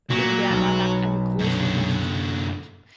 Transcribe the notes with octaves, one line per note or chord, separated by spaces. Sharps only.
A#2 F#3
B1
F#2 D3